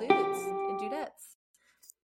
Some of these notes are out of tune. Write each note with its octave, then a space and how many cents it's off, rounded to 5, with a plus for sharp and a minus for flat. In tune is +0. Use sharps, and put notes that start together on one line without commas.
G4 +0